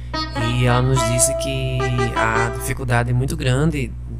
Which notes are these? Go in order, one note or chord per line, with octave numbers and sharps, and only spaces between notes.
D#4
C#4
D#4
D#4
E4
G4
G4
E4
G4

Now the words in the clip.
E ela nos disse que a dificuldade é muito grande